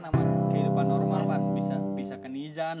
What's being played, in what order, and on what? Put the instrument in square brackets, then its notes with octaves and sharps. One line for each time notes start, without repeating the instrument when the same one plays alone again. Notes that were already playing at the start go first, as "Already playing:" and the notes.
[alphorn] G2 [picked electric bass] C3 E3